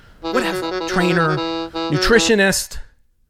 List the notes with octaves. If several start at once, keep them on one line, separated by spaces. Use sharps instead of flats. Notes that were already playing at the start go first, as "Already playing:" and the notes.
E3
F#3
E3
F#3
E3
F#3
E3
F#3
E3
F#3
E3
F#3
E3
E3
F#3
E3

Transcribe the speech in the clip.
whatever, trainer, nutritionist,